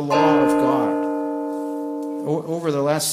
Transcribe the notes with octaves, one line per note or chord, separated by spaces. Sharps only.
D4 A#4 C5 D#5 A5 C6